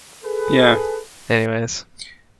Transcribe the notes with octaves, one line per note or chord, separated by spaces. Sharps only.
G#4 A4 B4